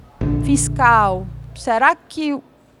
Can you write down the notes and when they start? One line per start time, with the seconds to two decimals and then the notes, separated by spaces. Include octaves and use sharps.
0.21 A#1 D3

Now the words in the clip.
fiscal, será que